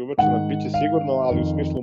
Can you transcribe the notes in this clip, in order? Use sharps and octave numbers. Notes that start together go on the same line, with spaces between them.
G#2 D#3 F#5
F5
F2 D#3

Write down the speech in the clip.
uvrčena, bit će sigurno, ali u smislu